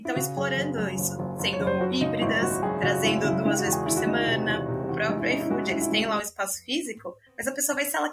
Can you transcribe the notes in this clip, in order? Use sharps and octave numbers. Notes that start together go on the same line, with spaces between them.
E4
C#3 F#4
F#2 G#4
F#1
F#2
F#1
F#1
F#1
C#5
F#1
C5
F#2 F#4
C#3 D#4
G#1 E4
G#1 F#4
F#2 G#4
C#3 F#4
G#1 E4
C#3 E4
G#3 E4
G#4
F#4
E2
G#4
D#3 E4
F#4
G#3 D#4
E4
C3
E2
C3
E2
G#3 D#4
E4
C#4 D#4
E4
G#3 F#4
C#4 E4
E4
G#3 E4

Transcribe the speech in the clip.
estão explorando isso, sendo híbridas, trazendo duas vezes por semana. O próprio iFood, eles têm lá um espaço físico, mas a pessoa vai se ela